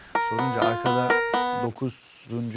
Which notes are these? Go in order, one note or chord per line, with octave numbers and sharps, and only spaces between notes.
A#4
B3
F4
B3
A#4
B3